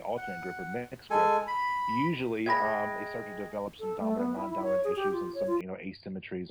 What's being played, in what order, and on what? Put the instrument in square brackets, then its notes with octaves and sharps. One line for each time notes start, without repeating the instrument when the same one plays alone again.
[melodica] F#5
G#3 A4 G#5
B5
[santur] G#3 G5 [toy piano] E5 F5 B5 [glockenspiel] G#6 A#6
[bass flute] A4
A3
B3
E4
E4
C#5
G#4
G4
F4
C#5
F4